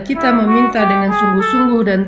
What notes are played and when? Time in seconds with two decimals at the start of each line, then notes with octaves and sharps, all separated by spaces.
0.16 E4
0.47 F#4
0.79 G4
1.09 G#4
1.40 A4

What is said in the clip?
kita meminta dengan sungguh-sungguh dan